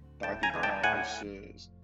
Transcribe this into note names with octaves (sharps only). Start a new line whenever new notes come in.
A2 G5 A5
G#5 A#5
E3 G#3 B3 D4
G5 A5
A2 F#5 G#5